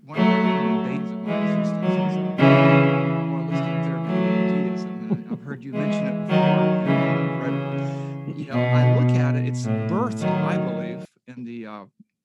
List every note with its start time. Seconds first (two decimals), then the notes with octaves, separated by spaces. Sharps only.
0.15 F#3 A3
1.27 E3 G#3
1.82 D#3 F#3
2.38 C#3 E3
3.51 C#3 E3
4.06 F#3 A3
5.73 E3 G#3
6.29 D#3 F#3
6.86 C#3 E3
7.41 C#3
8.52 B2
9.65 A2
10.21 D#3 F#3